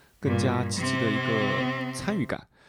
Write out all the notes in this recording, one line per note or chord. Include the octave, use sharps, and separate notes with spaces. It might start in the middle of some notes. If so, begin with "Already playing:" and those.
G2 A#2
C3 C4